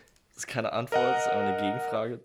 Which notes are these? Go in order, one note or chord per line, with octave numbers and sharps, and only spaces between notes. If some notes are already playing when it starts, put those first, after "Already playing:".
A#4 D#5 F#5